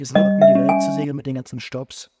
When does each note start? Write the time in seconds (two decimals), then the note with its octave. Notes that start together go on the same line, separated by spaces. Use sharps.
0.15 G3 D#5
0.42 E5
0.55 C#4
0.69 G#5